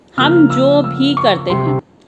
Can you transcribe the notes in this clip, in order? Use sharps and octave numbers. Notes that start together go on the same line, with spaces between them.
C#3 F3 A#3 F6
E6
E6
C#6
C3 G3 C4 C6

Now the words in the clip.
हम जो भी करते हैं